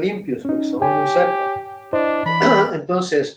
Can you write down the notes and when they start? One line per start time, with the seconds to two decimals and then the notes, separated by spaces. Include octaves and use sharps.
0.45 C#4 D#4
0.82 G4 C#5 G5 G#5
1.93 D4 E4 C5 D#5
2.26 E3 B5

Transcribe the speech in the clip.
limpios, porque estamos muy cerca. Entonces,